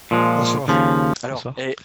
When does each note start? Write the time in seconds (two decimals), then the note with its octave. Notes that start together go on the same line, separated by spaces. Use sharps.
0.11 A#2 F3 G#3
0.68 D#2 C#3 F3